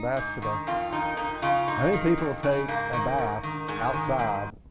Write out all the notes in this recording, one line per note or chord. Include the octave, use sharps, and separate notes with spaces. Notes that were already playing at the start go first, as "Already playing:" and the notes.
Already playing: D#4
G#2
D#3
F2 F4
D#3 D#4
F2 D#4
C#3 F4
G#2 D#4
D#3
F2
C#3
G#2 A#3
D#3
G#2
D#3
G#2 G#3
D#3
G#2